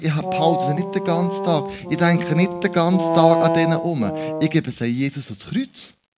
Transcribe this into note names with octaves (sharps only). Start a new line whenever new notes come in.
F#3
G3
F3
E3
D#3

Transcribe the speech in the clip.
Ich behalte sie nicht den ganzen Tag. Ich denke nicht den ganzen Tag an denen um. Ich gebe sie Jesus ans Kreuz.